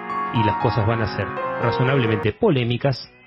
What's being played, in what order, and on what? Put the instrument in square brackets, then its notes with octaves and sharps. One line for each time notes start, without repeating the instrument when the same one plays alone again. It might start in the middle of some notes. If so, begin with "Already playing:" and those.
Already playing: [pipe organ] F#3 A#3 F4 G#4
[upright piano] C#6
[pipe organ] A#2 F#3 A#3 D#4 [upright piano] A#5
[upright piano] G#5
[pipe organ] C#3 G#3 C4 F#4
[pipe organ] C3 F#3 C4 F4 [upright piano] C5
[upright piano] A#4
[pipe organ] D#3 F#3 A#3 D#4 [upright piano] A#4
[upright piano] A#4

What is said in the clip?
y las cosas van a ser razonablemente polémicas